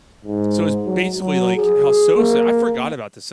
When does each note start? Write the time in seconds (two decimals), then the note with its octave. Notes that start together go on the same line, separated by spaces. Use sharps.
0.25 G#2
0.86 F#3
1.20 F#3
1.56 G#4
2.16 A#3